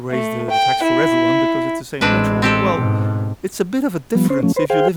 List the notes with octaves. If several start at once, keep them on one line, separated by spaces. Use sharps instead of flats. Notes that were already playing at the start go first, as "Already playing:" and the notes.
A3
G5
E4
A1 G#3 C4 D4 B4
C4 G4 A4
G#2 B2
F3 G3 B3
C#4 C5
F3 A3 C#4
B4 C5
G#4 C5 F5 G5